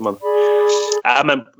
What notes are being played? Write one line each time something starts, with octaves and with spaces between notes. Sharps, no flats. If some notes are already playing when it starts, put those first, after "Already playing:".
G#4 D5 B5
G#4 A4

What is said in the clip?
Men, äh, men